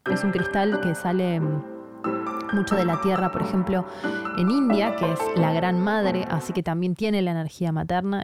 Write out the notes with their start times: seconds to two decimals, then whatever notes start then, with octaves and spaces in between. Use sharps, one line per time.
0.06 C3 G3 D4 G6
0.39 G6
0.72 C3 G3 D4 F#6
1.38 A2 G3 C4
2.04 A2 G3 C4 E6
2.27 D6
2.49 G6
2.71 G2 F#3 A3 E6
2.93 D6
3.16 E6
3.37 G2 F#3 A3
4.04 A2 G3 D4 F#6
4.25 E6
4.48 D6
4.70 A2 G3 D4 E5
4.87 D5
5.03 C5
5.20 A4
5.36 B2 A3 C4
6.03 B2 A3 C4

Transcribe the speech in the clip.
Es un cristal que sale mm, mucho de la tierra, por ejemplo, en India, que es la gran madre, así que también tiene la energía materna.